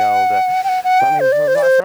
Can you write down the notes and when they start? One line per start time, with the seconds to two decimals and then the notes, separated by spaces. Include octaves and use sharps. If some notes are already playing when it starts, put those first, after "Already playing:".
Already playing: F#5
0.64 G5
0.69 F#5
0.84 F#5
1.00 G5
1.20 C5
1.32 D5
1.48 C5
1.55 D5
1.62 C5